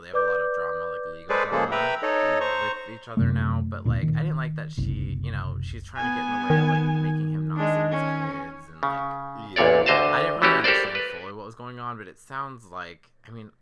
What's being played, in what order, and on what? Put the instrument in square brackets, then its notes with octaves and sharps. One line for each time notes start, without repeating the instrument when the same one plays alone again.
[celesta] B4 D5 D6 G6
[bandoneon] G#3 G#4 A4 B4 C5 D5
C#3 F3 G#3 A#3 G#4 A4
B4 E5 G5 A#5 B5
D#4 A4 C#5 D#5
C5 A#5 C#6
[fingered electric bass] F#2 C3 A3
D2 A#2
D#3
F#1 C2
[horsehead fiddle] B3 G#5
[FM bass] D#3
[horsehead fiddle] G#3 D4
C#4
[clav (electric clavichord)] C#3
A1 E2 A#2 C#5 D5
D2 D3 C5 D#5 F5 A5
E3 A3 C#4 F#4 G4
G4 A4 A#4 C5 D5
B4